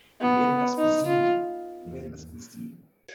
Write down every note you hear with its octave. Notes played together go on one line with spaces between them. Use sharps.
B3
D#4
F4